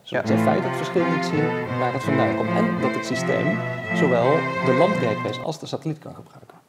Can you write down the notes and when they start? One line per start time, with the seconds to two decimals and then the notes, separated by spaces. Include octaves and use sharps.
0.24 A2 E3 F4
0.60 C3 F3
0.96 C3 F3 F4
1.32 B2 A4
1.68 B2 C5
2.04 A2 E3
2.40 A2 F3
2.76 A2 E3 C5
3.12 C3 F3 E5
3.49 B2
3.84 A2 F3 E5
4.20 C3 E3 C5
4.56 C3 F3
4.92 B2